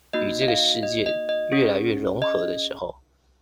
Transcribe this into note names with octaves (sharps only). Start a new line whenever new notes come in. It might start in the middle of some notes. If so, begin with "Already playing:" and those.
A#3 D#4 F#4 D#5
D#5
F5
D#5
D#5
D#5
C#4 G#4
D#5